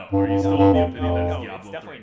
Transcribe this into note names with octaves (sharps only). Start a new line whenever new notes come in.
G2
G2
G2
G2
F2
F2